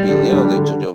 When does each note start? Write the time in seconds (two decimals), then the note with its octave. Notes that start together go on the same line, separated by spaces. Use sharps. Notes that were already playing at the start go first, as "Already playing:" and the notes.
Already playing: G3
0.09 D3
0.32 G3 D4
0.55 D3